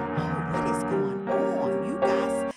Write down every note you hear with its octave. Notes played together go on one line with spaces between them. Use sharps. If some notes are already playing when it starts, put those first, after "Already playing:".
Already playing: E2 D3 F#3 A#3
E2
D3 F#3 A#3
G3
A#3 C#4 G4 C#5
G3
A#3 C#4 G4 C#5